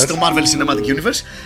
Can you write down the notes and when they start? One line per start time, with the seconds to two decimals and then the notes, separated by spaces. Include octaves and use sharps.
0.17 F#5
0.31 D#4
0.58 A4
0.73 G#4